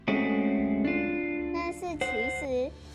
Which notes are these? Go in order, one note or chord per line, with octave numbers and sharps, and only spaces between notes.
G#3 A3 C4 C#4 F#4
D4 F4
C5 F#5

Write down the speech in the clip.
但是其实，